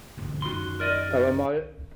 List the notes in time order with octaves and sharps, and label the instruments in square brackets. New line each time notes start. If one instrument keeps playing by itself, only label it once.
[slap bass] G1 D2 G#2
[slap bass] F#2 D#3 [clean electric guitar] F#4 C6
[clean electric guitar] A#4 D5 D#5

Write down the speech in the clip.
Aber mal